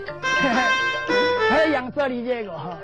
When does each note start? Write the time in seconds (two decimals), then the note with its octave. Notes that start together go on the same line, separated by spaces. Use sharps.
0.23 C5
0.52 C5
1.09 B4
1.39 A4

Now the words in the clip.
嘿嘿，还有扬州里这个，